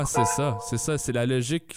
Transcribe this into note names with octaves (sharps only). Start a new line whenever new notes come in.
A#4 B4 F5 A5 B5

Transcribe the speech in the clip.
Ouais, c'est ça. C'est ça. C'est la logique.